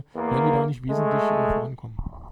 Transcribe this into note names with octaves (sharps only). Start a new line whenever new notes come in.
E2 A#3
G#3 A3